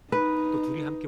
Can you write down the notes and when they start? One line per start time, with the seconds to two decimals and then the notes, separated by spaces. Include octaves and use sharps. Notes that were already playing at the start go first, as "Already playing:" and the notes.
0.12 D#4 B4